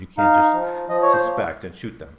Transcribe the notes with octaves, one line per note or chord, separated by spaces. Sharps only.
D#4 F5
F3
F3 D#5
C#5
C5
A#3